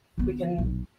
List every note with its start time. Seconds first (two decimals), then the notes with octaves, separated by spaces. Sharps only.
0.18 D3 B3
0.58 B1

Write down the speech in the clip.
we can